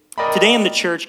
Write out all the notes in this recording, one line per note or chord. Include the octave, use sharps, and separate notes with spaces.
A#4 D5 D#5 G5 A#5 B5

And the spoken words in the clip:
Today in the church,